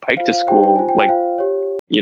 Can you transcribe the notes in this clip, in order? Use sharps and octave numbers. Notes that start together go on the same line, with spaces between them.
F4 C5 F5
F5
D#4 G4 C5 G5
G5
F4 C5 G#5
G5
G5
F4 C5 F5
G4 C#5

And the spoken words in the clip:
bike to school, like, you